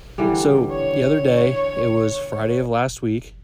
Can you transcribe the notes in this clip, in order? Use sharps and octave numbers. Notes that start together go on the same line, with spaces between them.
D3 E3 G3
C#5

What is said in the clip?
So the other day, it was Friday of last week.